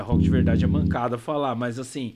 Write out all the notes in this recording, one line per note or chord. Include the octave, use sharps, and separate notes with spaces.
E2 G2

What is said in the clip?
Rock de verdade é mancada falar, mas assim.